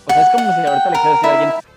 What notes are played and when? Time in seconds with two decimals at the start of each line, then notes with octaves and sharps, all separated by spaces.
0.09 F#5
0.38 F#5
0.67 G5
0.95 A#4
1.24 E4